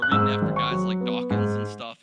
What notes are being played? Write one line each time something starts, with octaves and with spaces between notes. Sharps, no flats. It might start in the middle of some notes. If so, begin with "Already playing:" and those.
F#6
G#2 E6
G#1
C#6
F#3
B3
G#2